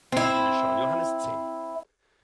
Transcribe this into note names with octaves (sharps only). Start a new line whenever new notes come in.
C4 E4